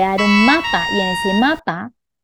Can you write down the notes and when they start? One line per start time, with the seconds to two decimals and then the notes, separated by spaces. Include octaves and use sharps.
0.18 B5 C#6 E6
0.64 A#5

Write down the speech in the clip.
a dar un mapa y en ese mapa